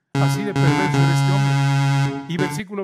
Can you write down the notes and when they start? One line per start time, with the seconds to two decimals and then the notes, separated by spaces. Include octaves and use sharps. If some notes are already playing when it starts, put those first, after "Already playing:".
0.15 C#3
0.56 C#3
0.67 D3
0.94 C#3
2.39 D3